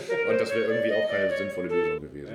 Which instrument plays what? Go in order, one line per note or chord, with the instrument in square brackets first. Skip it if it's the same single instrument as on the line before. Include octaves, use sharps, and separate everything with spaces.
[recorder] A#4
C5
C#5
D5
D#5
D5
C#5
A4